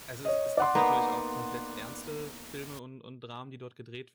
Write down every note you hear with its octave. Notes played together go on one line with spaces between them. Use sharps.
C#5 D#5
D5 F#5 C6
A#3 B3 D#4